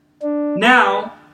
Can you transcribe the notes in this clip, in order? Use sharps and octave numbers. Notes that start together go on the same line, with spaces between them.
D4
B4